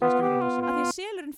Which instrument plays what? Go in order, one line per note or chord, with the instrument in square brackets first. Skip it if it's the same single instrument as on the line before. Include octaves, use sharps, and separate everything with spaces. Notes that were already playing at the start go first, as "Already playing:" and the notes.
[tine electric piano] B3 [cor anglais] F4
[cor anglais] G4
F4
F4